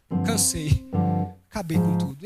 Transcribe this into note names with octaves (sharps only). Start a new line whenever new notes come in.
G2 D3 F3 C4
G2 D3 F3
G#2 F3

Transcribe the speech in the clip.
cansei, acabei com tudo.